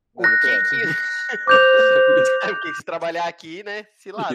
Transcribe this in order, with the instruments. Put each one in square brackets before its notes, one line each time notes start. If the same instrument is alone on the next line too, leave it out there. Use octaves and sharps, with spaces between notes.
[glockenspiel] F#6 A#6
[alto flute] C5 [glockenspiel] D6 G6 F7